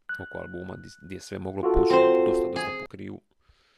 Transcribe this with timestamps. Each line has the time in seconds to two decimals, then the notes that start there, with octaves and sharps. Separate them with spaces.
0.09 F#6
1.63 F4 F#4 A4
1.90 C4 C5
2.56 G#4